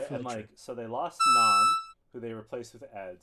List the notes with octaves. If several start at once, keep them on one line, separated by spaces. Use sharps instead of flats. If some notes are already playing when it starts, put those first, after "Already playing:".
E6